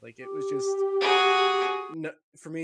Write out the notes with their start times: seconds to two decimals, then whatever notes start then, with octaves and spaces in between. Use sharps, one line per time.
0.19 G4
1.01 F#4 G#4